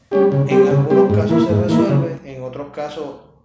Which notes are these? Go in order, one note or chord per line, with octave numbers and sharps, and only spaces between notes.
G3 C#4 G4
C#3
G3 C4 G4
C#3
G3 C4 G4
G#2
E3 A#3 E4
G#2
E3 A#3 E4
C#3